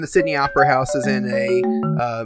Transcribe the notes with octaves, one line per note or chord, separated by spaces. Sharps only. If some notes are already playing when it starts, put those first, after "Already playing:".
C#5
G6
F#5
D5
G#3
C#5
F#4
A3
D#3